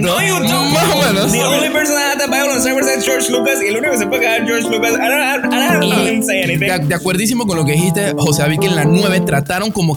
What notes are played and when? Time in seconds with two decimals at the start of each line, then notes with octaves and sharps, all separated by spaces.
0.19 E3
0.45 E3
0.72 E3
0.97 D3 F3
1.23 E3 G3
1.49 C4 E4
1.76 D4 F4
2.28 C4 E4
2.55 C4 E4
2.81 E4 G4
3.07 E4 G4
3.33 E4 G4
3.86 D4 F4
4.13 E4 G4
4.38 B3 D4
4.64 D4 F4
4.80 D4
4.91 C4 E4
5.43 B3 D4
5.69 F3 A3
5.95 A3 C4
7.00 D3
7.53 E3
7.80 E3
8.06 D3
8.32 E3
8.58 E3 G3
8.84 F3 A3
9.11 F3 A3